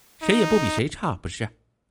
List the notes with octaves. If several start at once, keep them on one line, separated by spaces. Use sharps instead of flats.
D#4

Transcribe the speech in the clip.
谁也不比谁差，不是？